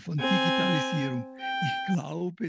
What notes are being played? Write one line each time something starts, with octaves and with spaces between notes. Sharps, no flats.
C4 G#5
G5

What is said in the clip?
von Digitalisierung. Ich glaube,